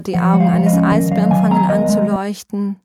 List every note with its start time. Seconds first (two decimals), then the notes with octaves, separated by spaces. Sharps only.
0.14 F3 F#5
0.33 G#3 F#5
0.40 F5
0.54 F3
0.66 D#5
0.73 C#4
0.92 D#3 D#5
1.11 F#3 F5
1.31 D#3 G#5
1.51 B3 A#5
1.70 D#3 D#5
1.89 G#3